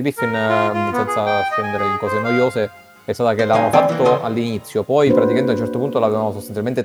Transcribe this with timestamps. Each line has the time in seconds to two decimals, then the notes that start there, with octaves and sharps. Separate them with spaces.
0.18 A#4
0.34 A#5
0.49 F4
0.74 F4
0.93 B3
1.07 G#4
1.26 G5
1.51 D#5
1.63 G#5
1.78 G#4
2.06 C5
2.25 F5
3.39 C5
3.53 C2 C3 D#4 F5 G#5
3.73 D2 E3 C4 D5 G5 G#5
3.89 E3 A#3
4.05 C#3 A4 D#5 C6
5.07 A#3 D4 F#4 B4 C5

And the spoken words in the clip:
Griffin, eh, senza scendere in cose noiose, è stata che l'avevamo fatto all'inizio, poi praticamente a un certo punto l'avevamo sostanzialmente